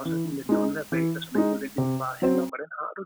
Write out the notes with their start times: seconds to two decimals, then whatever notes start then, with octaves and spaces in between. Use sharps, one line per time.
0.05 E3
0.49 G#3 D#4
0.92 E3
1.35 G#3 D#4
1.78 C3
2.22 F#3 C4